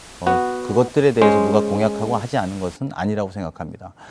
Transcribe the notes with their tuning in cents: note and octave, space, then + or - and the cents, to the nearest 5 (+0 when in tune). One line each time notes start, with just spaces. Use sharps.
B3 +0 F#4 +0
G#3 +0 C#4 +0 C5 -5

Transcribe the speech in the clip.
어, 그것들에 대해서 누가 공약하고 하지 않은 것은 아니라고 생각합니다.